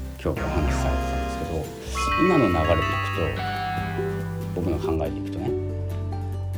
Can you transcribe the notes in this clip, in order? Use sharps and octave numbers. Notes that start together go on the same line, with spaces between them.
A#2 D#3 F4 G#4
C3
C#6 E6 C7 D#7 F#7
C#6 G6 A#6 B6 D#7 F#7
C#7
G#6 F7
D#6 A6 B6 E7 F#7
E3 F#5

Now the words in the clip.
今日お話しされてたんですけど今の流れでいくと僕の考えでいくとね